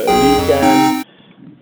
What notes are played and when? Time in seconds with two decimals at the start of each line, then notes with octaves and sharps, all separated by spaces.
0.07 B1 G#4 G5
0.38 F2
0.62 C4 D#4 G5